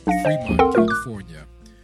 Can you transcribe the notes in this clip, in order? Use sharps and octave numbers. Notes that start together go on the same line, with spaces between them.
B1 D4 F5 A#6 C#7
C5 D#5 G5
A#1 D#2 D#7
C4 A4 A#4 F#5 G5 C6
B1 A3 F4 A#4
D6 F#6